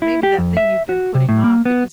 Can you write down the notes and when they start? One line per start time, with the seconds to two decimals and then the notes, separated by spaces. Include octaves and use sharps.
0.02 E4
0.23 G4
0.38 F2
0.57 E5
0.89 F#4
1.15 C3
1.29 A2
1.44 A#3
1.65 B3